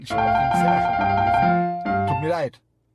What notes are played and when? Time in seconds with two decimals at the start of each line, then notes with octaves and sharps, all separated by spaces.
0.10 A2 F5
0.18 G5
0.27 F5
0.35 G5
0.44 F5
0.51 F3 G5
0.61 F5
0.68 G5
0.77 F5
0.85 G5
0.93 F5
0.98 G2 G5
1.09 F5
1.17 G5
1.27 F5
1.34 G5
1.42 F3 F5
1.85 G2 F5
2.08 A5